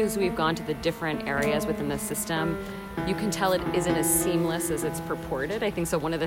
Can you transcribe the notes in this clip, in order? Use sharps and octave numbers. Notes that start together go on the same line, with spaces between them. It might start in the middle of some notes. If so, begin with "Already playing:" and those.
Already playing: A3
A#3
A3
A3
G#3
G3
E3
F3
E3
F3
E3
F3
E3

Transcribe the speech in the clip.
as we've gone to the different areas within the system, you can tell it isn't as seamless as it's purported. I think so. One of the